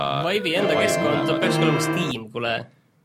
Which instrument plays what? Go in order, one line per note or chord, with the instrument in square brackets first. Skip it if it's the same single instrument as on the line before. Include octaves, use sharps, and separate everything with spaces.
[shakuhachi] B4
[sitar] C3 D4 [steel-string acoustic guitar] F4 C#5 D#5 [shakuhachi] A4 [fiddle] G5 C6
[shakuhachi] E4
[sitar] D#2 A#2 D#3 [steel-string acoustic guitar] A#3 C4 F4 [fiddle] C5